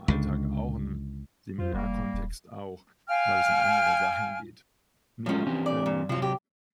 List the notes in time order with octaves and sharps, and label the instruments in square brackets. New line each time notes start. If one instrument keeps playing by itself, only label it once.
[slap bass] C#2 D3
[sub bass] F2 [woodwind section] F4 C5
[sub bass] F1 [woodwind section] G3 A#3
[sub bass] D#1
[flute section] F5 G5 G#5 F6
[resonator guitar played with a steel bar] F3 C#4 [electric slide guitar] F#3 G#3 F4
[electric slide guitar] E3 C4 G4
[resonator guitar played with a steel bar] D5
A#2
[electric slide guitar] C3 F#3 [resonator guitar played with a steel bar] F3 F4
[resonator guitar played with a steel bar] G4